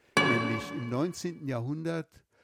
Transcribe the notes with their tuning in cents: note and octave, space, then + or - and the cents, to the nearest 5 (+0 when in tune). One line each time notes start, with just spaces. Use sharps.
D5 -40